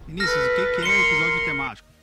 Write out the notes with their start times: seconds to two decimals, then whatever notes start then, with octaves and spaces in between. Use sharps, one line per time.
0.20 A4 B4 F6 A#6
0.83 A#4 C6 C#7 G7